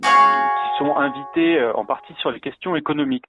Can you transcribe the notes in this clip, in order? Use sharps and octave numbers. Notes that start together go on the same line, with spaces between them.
F#4 G#4 C#5 F5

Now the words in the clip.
qui sont invités en partie sur les questions économiques.